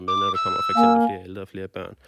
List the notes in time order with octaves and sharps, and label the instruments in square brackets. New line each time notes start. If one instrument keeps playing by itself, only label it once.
[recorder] D6
E6
[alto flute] A#3 [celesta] F5 G#5